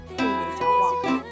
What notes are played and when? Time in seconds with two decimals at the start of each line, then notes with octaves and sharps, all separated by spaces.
0.18 C4 E4
0.61 B4
1.04 C4 E4 G4